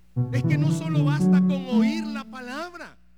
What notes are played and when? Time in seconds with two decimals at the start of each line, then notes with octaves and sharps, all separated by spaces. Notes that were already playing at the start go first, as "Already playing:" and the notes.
0.16 B2
0.33 B2
0.44 E3
0.50 D3
0.68 E3
0.94 D3
1.19 F#3
1.71 A3